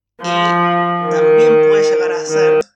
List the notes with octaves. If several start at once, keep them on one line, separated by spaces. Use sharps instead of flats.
F3
D#3
D#3